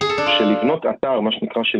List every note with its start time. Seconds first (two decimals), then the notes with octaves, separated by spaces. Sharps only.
0.01 G#4
0.09 A4
0.18 D4
0.26 F4